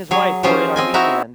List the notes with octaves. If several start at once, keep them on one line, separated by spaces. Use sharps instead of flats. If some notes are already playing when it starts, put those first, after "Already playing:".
F#3 G#4 C#5
F3 C#4 F4 G4 G#4 C5
C4 D#5 G#5
D#4 E4 F#4 E5 A#5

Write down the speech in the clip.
his wife were in Armenia and